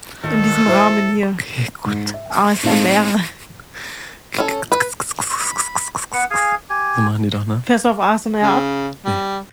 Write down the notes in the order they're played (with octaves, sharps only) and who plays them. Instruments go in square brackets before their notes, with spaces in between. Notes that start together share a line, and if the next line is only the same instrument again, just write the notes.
[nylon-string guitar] D#2 D#3 [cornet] A4
[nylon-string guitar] E4 C5
[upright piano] G#2
E5
A2 C4 D#4 F5 A5
[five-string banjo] C#4 A4
B4
[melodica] B5
B3 B4 F#5
G#4 F5 G#5
G4 G#5
[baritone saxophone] C#3
G3